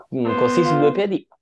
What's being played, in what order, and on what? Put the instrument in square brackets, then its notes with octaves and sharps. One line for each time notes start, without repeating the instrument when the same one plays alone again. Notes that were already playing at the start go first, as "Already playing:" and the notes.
[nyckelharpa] B3 C5
[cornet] F4